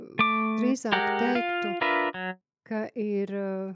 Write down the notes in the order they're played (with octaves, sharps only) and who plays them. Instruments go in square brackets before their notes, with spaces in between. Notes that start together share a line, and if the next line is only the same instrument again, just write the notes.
[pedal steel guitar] A3 D6
G#3 G4 A#4 F#5
F4 F5
D4 F4 A#4 B4 E5
F#3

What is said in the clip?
drīzāk teiktu, ka ir